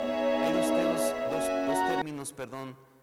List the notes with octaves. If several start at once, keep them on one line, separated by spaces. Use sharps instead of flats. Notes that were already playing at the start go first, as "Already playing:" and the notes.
Already playing: B3 D#4 G#4 C#5 E5
A#3 C#4 F#4 E5 G#5
F#5 A#5